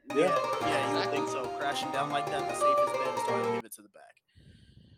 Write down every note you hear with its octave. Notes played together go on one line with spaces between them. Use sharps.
D#5
D5
C5
A#4
A4
A#2 G3 A#3 F4
D#4
D4
D4
F4
D#4
D#4
F4
D#4
C4
D#4
D3 A3 D#4
F4
G4
F4
D#5
D5
D5
A#4
C5
A4
A#4
A#2 G3 A#3 A#4
A4